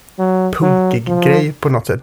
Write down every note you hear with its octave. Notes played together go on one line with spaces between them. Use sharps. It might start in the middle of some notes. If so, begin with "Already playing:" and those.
F#3
F#3
F3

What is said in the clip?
punkig grej på något sätt.